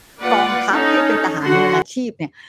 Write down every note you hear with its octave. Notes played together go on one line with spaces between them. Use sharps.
A#3 F4 B4 D5 F#5
C#4 D#4 A4
D3 F#4 F#5 C6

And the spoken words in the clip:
กองทัพให้เป็นทหารมืออาชีพเนี่ย